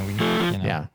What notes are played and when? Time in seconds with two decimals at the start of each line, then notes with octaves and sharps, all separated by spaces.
0.20 F3 A3
0.40 F3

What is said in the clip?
We, you know, Yeah.